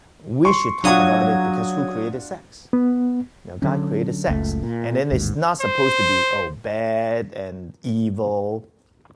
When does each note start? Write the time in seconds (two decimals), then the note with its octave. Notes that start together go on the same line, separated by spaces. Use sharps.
0.45 C6 C#6
0.84 F#3 D4 F4 F#4 D#6 G#6
2.73 B3
3.62 D3 F#3 C#4
4.28 F#1 C#2 A3
4.63 A#2
5.11 A1 D#2 G#2
5.61 C5